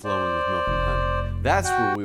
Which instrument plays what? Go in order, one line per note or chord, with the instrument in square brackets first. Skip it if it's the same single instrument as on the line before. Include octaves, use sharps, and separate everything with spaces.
[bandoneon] C5 D5
[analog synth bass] F1
[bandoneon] F#4 F#5 G5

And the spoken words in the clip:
flowing with milk and honey. That's where we